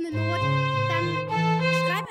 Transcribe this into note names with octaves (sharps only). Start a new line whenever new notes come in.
G#2 C5
C#3
A2
D#3
E3 A4
C5